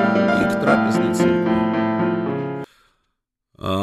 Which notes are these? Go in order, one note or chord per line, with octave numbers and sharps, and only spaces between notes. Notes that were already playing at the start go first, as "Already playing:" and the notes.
Already playing: A2 G3 F5 G5
G3
F5
G3
A2 F5
F3
F3
A2
A2
F3
C#3